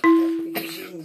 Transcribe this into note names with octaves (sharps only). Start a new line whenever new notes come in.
E4